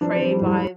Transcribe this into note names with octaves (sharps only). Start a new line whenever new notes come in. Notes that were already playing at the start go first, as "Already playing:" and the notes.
F3 D4
C4
F3
G3
A2
G3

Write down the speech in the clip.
pray by